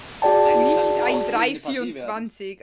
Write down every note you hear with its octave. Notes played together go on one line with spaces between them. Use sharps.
F#4 G#4 D5 G5 A5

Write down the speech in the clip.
Eigentlich nicht ein 3-24.